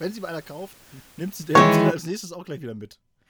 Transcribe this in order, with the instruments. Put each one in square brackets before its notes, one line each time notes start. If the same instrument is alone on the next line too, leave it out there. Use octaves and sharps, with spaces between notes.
[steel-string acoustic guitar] D#3 E3 G#3 [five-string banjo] C#5